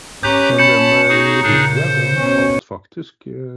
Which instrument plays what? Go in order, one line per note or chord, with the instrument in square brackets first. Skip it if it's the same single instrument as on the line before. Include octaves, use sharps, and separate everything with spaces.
[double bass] C#4 [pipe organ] G4 B4 A#5 [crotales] G6
[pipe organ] A5 B5 [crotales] G6 C#7
[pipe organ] D#4 F#4 G#4
[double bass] A#2 C#3 [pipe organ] D4 D#4 G#4
[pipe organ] C5
[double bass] B2 C#4